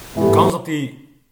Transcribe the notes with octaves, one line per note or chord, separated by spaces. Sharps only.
G#2 E3 G3 A3 B3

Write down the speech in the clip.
de kans dat die